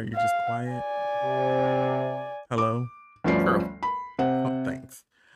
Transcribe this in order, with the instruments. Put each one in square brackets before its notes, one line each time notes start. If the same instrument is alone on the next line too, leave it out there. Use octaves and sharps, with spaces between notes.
[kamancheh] F5
D5 G#5
[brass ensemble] C3
[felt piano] D6
G1 D2 F3 C#4 D5 C7
B5
C3 C5 F#5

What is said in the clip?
are you just quiet? Hello. True. Oh, thanks.